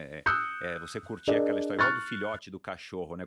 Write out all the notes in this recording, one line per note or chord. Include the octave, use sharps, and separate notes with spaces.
D#6 E6 F#6 G6 C#7
D4 G#4 A#4 D5 D#5
C#6 F6 F#6 A6